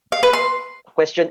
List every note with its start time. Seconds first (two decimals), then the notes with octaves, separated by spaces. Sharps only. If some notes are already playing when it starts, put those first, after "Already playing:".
0.12 F5
0.23 B4
0.33 C6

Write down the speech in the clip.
question